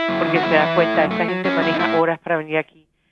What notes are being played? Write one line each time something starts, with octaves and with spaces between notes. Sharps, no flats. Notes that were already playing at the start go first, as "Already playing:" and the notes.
Already playing: E4
F#2
D#3
F#4
F#2 E4
E3
A3
F#2
A3
F#3
F#3 C#4
F#2 E4
D#4
A2 E4